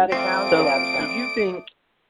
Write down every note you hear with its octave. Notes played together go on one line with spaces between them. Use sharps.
F3 A3 C4 D5 D#6 D7